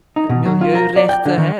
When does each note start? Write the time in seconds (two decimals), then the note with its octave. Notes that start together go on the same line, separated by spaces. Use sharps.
0.16 D#4
0.29 B2
0.46 F#3
0.61 F4
0.75 A#4
0.96 D5
1.09 G5
1.25 D3
1.38 D#3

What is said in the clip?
milieurechten. Hè?